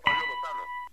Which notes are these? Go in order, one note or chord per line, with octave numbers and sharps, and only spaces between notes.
B5